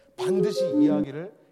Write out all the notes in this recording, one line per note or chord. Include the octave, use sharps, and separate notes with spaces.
F#4
G#4
C5
D4
G3